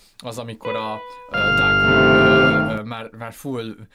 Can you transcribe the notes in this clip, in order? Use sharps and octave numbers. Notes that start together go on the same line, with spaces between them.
B4
G1 F5
C3 D#3 A3